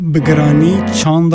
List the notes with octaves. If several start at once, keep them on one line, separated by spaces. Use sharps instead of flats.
F2 C3 D#3 A3 B3
F#2 C#3 F3 G#3 A3 B3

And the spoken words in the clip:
به گرانی چاند